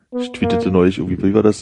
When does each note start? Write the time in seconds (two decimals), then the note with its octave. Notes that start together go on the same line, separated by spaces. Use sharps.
0.14 B3
0.42 A#3